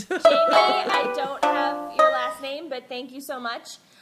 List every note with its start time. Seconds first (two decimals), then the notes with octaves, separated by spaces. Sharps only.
0.25 E5
0.53 G#3 F#4 E5 C#6
0.89 G4 B4
1.43 F3 D4
1.99 D#5